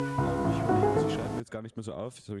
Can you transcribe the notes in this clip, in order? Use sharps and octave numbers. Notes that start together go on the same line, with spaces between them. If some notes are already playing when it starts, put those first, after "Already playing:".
Already playing: C#3 B4
C#2
A1
G#2 F#4
G#4
G#1 A4